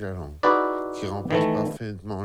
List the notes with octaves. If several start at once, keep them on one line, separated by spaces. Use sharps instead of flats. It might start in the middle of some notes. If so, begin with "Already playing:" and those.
D#4 E4 F#4 G#4 B4 D5
D#3 E3 A3